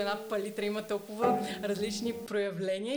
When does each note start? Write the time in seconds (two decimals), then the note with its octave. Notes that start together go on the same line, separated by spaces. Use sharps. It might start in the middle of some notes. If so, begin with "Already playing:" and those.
Already playing: A3
1.22 D3 G3 G#3 B3 D#4 F#4
1.49 F#3
1.78 G#3
2.05 A#3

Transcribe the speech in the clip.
една палитра, има толкова различни проявления